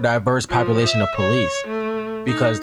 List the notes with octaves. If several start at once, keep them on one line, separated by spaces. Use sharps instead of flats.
F3
E5
C#5
A3
D#4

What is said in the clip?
diverse population of police. Because